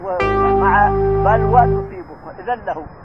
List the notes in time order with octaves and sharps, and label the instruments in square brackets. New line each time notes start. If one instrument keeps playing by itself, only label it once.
[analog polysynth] G#1 G4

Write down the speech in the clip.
مع بلوى تصيبه اذن له.